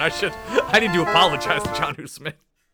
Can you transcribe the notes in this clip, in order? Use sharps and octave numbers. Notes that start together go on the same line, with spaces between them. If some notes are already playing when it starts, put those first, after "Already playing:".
Already playing: F5 A5
D4 F4
A3
C4 E4
B3
F4 F5 A5
G#3 E5 G#5
D4 F4
G#3 A4 C5
D4 F4
A4